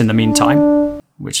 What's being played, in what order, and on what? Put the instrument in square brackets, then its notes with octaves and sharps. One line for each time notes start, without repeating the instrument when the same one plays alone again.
[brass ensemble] D4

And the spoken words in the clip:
in the meantime, which